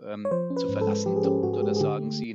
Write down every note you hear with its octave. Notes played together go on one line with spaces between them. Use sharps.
C#5
F3 C5
C#4
B4
G#2
A4
G#3
F3 G4
G#4
C#4 G4
G#2 F#4
G#4
G#3 G4
G#4
D3 G4
A3